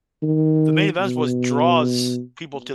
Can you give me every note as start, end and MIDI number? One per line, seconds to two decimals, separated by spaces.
0.23 0.87 51
1.00 2.20 47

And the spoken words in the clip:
The main event was draws people to